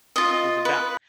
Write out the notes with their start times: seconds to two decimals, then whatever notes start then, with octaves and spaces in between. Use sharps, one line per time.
0.16 F4 D#5
0.65 B4